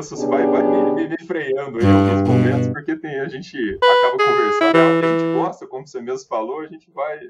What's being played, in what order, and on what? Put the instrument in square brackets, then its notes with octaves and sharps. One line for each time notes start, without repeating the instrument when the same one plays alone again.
[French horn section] B2 B3 C#4 D4 G4 G#4
[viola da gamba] G2
B2
[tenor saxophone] B4
G#4
E4
E3
E3